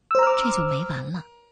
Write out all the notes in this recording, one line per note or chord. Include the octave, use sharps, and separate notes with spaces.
C5 A#5 D6 E6 F6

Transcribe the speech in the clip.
这就没完了，